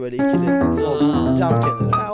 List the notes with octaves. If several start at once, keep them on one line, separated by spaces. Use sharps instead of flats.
C#4
F3
C#4
E2
A4
D3
E2
C3
A#2
D6
D#1
D#6